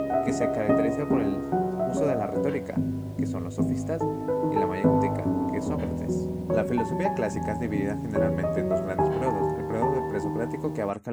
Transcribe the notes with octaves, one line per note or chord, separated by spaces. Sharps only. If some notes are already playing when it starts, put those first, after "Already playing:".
Already playing: C#2 D#5
F#5
E5
C#2
D#5
C#2 D#5
C#2
F#3 F#5
E5
C#2 C#5
D#5
F#2 B4
G#1
G#1
G#1
D#3 A4
B4
D#3
A4
G#1 B4
F#2
E1
F#3
F#3 C#5
A5
F#3
G#5
E1
C#3
E2 C#5
D#5
F#3
E5
D#2 G#5
A5
D#2
D#2 A5
D#3
D#3